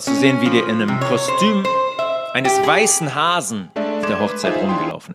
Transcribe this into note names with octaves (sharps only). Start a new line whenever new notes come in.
C#4
F3
C3
C#5
C5
C5
E5
G4
G#4
G#3 A3 D4 D5 E5
G#3 A3 C6 D6 G#6 E7
B4
D#4 F4 G#4 C5 E5 G#5
D4 E4 F4 F5 G5 C6